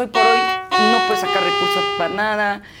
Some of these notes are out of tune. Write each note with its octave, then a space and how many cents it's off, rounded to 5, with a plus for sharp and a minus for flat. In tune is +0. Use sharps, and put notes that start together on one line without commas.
F#4 +25
F#4 +0
G4 +45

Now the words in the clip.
Hoy por hoy no puedes sacar recursos para nada,